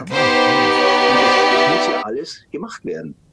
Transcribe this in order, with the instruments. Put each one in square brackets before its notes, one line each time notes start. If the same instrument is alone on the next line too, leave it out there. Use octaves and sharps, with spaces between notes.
[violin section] B3 D#4 G4 C5
B4 C#5
C5 D5
D5 E5